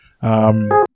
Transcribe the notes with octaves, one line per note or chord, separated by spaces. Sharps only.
C5
G#4